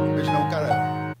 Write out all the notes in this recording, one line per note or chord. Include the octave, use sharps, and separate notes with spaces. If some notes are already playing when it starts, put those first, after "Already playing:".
Already playing: G#2 D#3 F#3
G#5
F#5